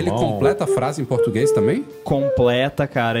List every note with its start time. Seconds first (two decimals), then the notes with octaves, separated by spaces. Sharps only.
0.42 G#4
0.67 G4
1.16 A#4
1.40 A4
2.20 C#5
2.30 C5
2.39 B4